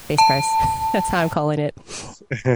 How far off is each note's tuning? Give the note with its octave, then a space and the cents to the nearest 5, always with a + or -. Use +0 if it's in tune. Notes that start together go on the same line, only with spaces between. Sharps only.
A5 +10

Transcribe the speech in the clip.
Base price. That's how I'm calling it.